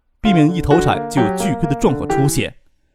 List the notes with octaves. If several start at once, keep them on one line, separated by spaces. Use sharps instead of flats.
D3 F4
D3
D3 F#4
A#3
F#3 G4
A#3
A#3
D3
E3 G4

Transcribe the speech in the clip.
避免一投产就有巨亏的状况出现。